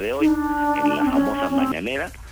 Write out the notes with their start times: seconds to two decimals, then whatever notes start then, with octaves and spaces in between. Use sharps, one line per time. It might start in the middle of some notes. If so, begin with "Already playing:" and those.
0.20 D#4
0.27 D4
1.05 C4
1.13 C#4
1.56 C4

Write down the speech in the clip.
de hoy, en la famosa mañanera,